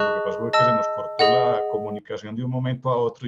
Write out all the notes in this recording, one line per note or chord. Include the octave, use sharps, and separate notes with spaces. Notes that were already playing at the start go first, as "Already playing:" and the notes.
Already playing: G#4 D#5 A5 C#6 F#6
D#5 A5 E6
G#4 D#5 F#5